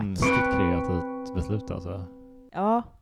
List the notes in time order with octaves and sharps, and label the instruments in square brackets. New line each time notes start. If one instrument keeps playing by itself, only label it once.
[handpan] C4 B4 [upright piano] C#6 C#7 D7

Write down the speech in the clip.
Konstigt kreativt beslut alltså. Ja,